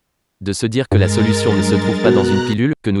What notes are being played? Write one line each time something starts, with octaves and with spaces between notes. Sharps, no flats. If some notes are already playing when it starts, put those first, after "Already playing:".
G2 G#3 A#4 A6
F#3 G3 D4
B2 A#5 F#6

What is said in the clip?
De se dire que la solution ne se trouve pas dans une pilule, que nous